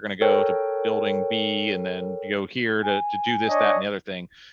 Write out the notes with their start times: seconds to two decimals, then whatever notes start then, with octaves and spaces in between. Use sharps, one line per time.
0.21 A4 A#4 C#5 G5
2.83 G#5
3.48 D4 C#5 D#5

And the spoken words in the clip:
going to go to building b and then go here to, to do this that and the other thing